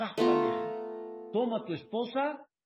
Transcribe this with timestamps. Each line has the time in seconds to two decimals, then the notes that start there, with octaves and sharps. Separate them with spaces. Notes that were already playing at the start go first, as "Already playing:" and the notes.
0.17 A3 B3 F4 A#5